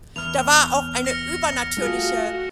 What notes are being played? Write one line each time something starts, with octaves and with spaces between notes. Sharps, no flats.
E2 F6 F7
F6 A#6 C#7
A3 F4 F#4 G#4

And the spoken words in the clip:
Da war auch eine übernatürliche